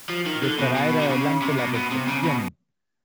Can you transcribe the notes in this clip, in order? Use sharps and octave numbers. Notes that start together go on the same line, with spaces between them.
F3
D#3
D3
B2
B2
D3
C#3
C3
B2
B2
C3
C#3
B2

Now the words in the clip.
de traer adelante la perfección.